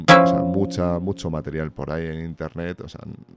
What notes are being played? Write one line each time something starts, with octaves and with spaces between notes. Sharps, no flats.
F3 C#4 E4 B4 E5